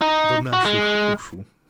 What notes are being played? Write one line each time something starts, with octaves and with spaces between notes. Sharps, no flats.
D#4
F#4
G#3